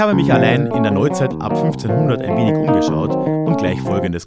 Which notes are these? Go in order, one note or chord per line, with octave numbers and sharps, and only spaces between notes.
C#2
C3 F3
A#2
A3 C#4
C#3
F#3 C4 F#4
D#2
D#3 F#3 A#3 D#4
C2
A#2 F3 A3
C3
F3 A3 C4
D#3
A#3 D#4
D#2
D#3 F#3 C4
D#3
A3 C#4
C2
C3 F3 C4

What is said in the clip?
habe mich allein in der Neuzeit ab 1500 ein wenig umgeschaut und gleich Folgendes